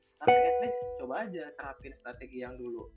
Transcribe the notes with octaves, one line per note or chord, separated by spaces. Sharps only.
B4 F#5